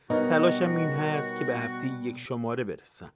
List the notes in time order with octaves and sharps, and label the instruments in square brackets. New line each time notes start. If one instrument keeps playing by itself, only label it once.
[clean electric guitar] B2 G3 [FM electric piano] B3 A#4 C#5 [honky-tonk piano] D#4 [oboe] F#4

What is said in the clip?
تلاشم این هست که به هفته یک شماره برسم.